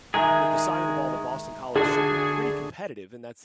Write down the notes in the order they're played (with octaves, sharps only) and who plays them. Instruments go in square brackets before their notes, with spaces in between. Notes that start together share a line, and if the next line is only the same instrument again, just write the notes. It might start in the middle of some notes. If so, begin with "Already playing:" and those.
[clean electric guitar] D#3 G#3 G#4 [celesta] E5 G#5 A#5
[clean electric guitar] D3 D4 F#4 [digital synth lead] G#4